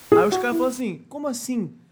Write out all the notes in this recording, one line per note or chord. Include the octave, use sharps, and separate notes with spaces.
G#4
F#4
E4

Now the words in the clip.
Aí os caras falaram assim: como assim?